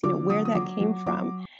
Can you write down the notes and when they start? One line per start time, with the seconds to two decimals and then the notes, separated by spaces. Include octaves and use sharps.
0.03 D3 D6
0.29 F#3 D#6
0.45 D#6
0.55 F#3 D6
0.81 F#3
1.07 F#3 D6